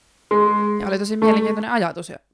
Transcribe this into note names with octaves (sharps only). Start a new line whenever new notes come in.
G#3
A3